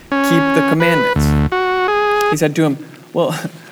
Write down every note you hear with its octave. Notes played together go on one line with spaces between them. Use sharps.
C#4
B4
D2
F#4
G#4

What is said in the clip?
keep the commandments. He said to him, Well,